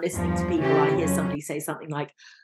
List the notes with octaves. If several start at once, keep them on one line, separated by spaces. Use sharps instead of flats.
E2 G2 F3
C#3 E3 C#4 G4
F2 C#3 F#3 C#4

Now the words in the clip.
listening to people, I hear somebody say something like,